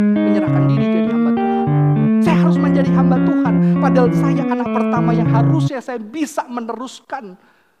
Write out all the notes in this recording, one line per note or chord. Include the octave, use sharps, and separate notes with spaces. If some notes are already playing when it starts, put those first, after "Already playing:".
Already playing: G#3
D#4
C#3
A3
A#3
G4
D3
A3
F3
C#4
F3
C#4
F3
C#4
E3
B3
A3
E3
C#3